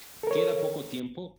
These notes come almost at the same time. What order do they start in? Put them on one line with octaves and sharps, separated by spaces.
A4 A#4 C#5